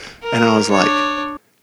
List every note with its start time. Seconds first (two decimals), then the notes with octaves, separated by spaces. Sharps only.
0.23 A#4
0.70 D4 C#5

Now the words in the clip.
And I was like,